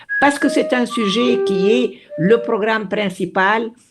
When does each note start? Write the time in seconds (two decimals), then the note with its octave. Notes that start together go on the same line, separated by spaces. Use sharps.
0.09 G#6
0.41 D#5
0.90 D6
1.23 G4
2.10 D5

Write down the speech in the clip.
Parce que c'est un sujet qui est le programme principal